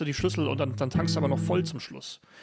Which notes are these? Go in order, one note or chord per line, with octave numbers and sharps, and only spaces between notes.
G#2
G#2 E3